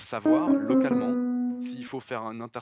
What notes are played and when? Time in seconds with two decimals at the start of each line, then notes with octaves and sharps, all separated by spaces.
0.26 D#4
0.48 C#4
0.70 C4
0.91 B3